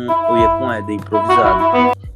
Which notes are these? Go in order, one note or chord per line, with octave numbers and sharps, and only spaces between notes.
E4
E4
E4
F#4
E4
E4
B3